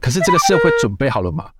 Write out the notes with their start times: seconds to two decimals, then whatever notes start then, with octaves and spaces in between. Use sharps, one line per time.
0.20 E5
0.28 B5
0.36 D6
0.43 G5
0.51 A#4